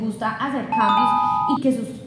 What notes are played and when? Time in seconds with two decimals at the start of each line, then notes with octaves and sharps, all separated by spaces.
0.72 A5
0.81 B5
0.89 D#6
0.97 G#5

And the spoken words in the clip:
gusta hacer cambios y que sus,